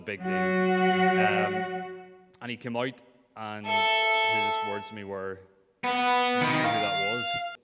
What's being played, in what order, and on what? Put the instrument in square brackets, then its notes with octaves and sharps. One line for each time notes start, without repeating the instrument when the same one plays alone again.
[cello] F#3 F#4
[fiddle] A4 E5
[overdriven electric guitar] B3
D#3
F5